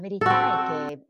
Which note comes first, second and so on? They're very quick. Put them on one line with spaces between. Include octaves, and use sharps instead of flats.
A4 F#4 C4